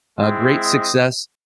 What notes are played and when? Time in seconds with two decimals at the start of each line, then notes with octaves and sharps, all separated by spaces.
0.16 G#3 C4 E4
0.63 D#5